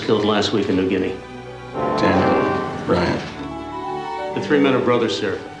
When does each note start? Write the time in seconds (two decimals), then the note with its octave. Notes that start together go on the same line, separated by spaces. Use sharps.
1.74 D2 G2 C3 C4 F4 A4
2.12 G#2 C#3 C4 F#4 G4
3.39 C#4
3.51 G#5
3.72 B5
3.84 G5
4.04 A#5
4.18 D5
4.33 G3
4.47 B4
4.81 E4
5.06 G4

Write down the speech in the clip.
killed last week in New Guinea. Daniel Ryan. The three men are brothers, sir.